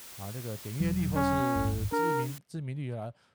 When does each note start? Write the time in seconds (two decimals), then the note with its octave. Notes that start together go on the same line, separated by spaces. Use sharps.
0.80 E1 F#3
1.17 C#4
1.55 D1 G#1 G2
1.92 D4 A#4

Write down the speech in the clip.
啊那个点阅率或是知名知名率来